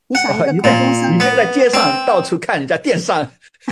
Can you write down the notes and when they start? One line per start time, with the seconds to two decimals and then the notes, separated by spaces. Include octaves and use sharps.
0.15 F#5
0.64 A#2
1.20 B3
1.74 C4